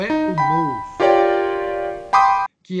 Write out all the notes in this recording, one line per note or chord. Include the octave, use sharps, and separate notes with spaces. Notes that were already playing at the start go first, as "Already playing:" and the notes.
D#4
G5 B5
F4 G4 A#4 C#5 D5 G5
G5 B5 C6 D6 D#6 G6